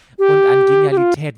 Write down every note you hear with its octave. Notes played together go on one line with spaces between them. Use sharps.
G4
G4
F4